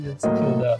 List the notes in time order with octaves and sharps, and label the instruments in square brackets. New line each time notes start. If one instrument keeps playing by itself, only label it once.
[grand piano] A2 F#3 A#3 D#5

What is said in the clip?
ацетил, да.